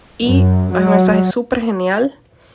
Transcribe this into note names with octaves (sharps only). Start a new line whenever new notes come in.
F#2
F#3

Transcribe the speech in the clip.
y hay un mensaje súper genial